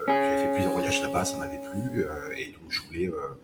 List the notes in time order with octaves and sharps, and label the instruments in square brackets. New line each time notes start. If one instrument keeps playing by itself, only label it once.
[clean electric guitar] C#4 G#4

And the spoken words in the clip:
j'avais fait plusieurs voyages là-bas, ça m'avait plu et donc je voulais